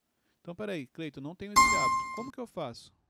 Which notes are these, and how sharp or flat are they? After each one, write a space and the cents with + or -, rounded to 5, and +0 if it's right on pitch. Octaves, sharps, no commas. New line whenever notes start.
C6 +15